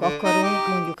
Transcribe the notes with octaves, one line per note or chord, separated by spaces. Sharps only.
D3
D#4
G4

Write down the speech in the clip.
akarunk. Mondjuk